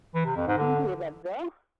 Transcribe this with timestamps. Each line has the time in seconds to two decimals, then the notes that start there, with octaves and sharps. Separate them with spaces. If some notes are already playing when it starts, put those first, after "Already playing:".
0.15 E3
0.26 C3
0.36 F2
0.47 G#2
0.58 D3